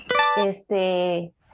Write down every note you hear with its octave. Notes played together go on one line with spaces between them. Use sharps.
B4 D5 A5 D6